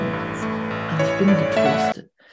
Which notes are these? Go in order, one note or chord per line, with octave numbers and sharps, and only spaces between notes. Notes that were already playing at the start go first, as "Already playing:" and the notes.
Already playing: A1 E3 A3 B4
G2
A3
A1
E3 C#5
G2 D5
A3 E5
F#5
E5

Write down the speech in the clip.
nichts. Ach, ich bin getröstet.